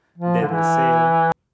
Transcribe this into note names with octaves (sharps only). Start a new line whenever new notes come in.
F3
D3
E3